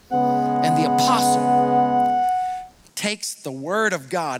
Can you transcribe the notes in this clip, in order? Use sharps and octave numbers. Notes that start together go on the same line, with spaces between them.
C#3 G#3 B3 F#5